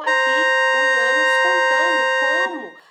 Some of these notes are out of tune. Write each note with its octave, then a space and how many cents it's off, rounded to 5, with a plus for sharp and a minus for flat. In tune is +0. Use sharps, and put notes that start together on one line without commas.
C5 +0 A#5 +0